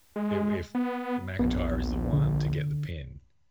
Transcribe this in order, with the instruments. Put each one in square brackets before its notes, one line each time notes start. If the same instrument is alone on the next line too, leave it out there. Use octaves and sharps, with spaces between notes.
[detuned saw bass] G#3
B3
[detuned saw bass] A#1 [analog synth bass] B3
[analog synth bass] D3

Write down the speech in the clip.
if, if McIntyre is the one to get the pin